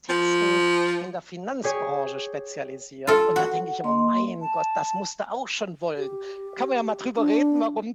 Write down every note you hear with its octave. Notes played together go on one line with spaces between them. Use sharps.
F3
G4 G#4 C#5
F4 A4
F#4 F#5
A#3 D#5 C6
A5
G4
D4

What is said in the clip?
Texten in der Finanzbranche spezialisiert. Und da denke ich immer, mein Gott, das musst du auch schon wollen. Kann man ja mal drüber reden, warum